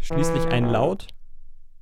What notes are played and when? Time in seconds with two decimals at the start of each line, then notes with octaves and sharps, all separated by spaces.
0.11 E3
0.58 B1